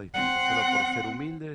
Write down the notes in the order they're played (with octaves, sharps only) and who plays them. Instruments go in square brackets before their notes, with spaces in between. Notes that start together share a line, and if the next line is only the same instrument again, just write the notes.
[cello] C4 F#5